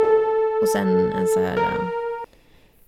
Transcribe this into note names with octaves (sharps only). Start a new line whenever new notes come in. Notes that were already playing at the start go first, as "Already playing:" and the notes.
Already playing: A4
A#4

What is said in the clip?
Och sen en så här... eh,